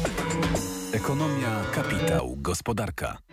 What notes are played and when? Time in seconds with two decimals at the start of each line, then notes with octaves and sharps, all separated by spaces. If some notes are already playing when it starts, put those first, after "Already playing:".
0.12 F#2
0.20 G2
0.28 F#2
0.98 G2
1.19 A2
1.41 A2
1.63 C3
1.74 C3
1.84 D3
1.99 E3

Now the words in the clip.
Ekonomia, kapitał, gospodarka.